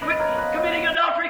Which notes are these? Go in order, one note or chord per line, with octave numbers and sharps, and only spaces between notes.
F#2 B4 D#5
A#4 C#5
F3 B3
B4 D#5
F#2